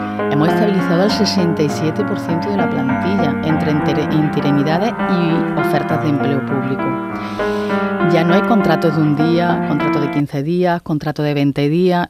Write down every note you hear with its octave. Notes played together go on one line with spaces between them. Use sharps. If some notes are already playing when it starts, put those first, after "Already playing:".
Already playing: G#2 C4
G#3
F3
C#4
G2
G#3
A#2
C#4
G2
A#3
G2
A#3
F2
E3
C2
G3
C#2
G3
E3
F4
A#2
A#3
G3
E4
G#2
G#3
G3
F4
G3
F4
G#2
A#3
F3
E4